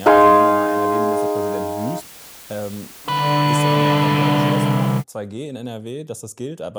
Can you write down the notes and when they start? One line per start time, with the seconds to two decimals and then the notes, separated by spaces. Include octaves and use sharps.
0.06 D#4 G#4 F5 C6
3.08 C2 D3 B4